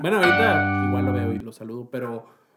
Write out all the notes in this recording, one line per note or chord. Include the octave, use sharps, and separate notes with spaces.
G2 A3 D5 F#5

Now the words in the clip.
Bueno, ahorita igual lo veo y lo saludo, pero